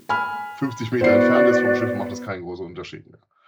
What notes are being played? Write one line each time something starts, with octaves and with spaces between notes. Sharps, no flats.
G#5 B5 F6
B3 E4 F#4 C5 D5 C7